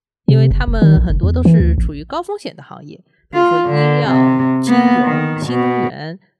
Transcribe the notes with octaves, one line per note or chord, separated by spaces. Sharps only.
C3
F#1
F1
D#3
A#1
F#1
E2
E3
D2
A1
F4
D3
C3
A#3 B3
D#3
B2